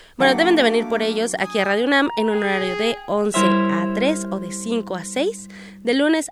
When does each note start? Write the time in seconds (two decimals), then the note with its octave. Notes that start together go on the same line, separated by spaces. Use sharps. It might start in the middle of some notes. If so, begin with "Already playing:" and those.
0.20 F#3 A3 A#3 D4 F#5 G5 D6
1.42 G#5 D#6
2.00 A#5
2.32 G#4 G5
3.34 G3 E4 A#4 C5 C#5 E5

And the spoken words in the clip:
bueno, deben de venir por ellos aquí a Radio UNAM en un horario de 11 a 3 o de 5 a 6, de lunes